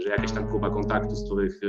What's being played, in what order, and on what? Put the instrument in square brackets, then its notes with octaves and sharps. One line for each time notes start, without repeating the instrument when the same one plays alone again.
[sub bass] F#1 [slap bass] A2 A3 [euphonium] G#3